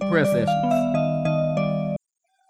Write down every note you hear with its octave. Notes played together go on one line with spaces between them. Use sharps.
G3 D5
D5
D#3
F5
B3
E5
D#3 D#5
D#3 D#5
G3 D5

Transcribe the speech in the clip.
prayer sessions.